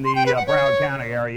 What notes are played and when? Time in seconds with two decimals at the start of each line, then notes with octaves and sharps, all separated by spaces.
0.05 C6
0.15 G5
0.26 B4
0.36 F#5
0.47 C#5